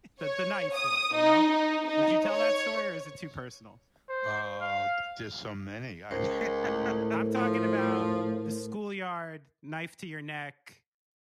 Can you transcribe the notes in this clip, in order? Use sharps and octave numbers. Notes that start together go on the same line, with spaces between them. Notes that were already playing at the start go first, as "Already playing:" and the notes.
C#5
D#6
D#4
D#4
D#4
C#5
C5
F5
C#2 A#4 C5
A2
F3